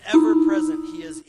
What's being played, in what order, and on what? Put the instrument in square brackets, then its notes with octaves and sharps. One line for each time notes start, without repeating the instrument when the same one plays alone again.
[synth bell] D#4 E4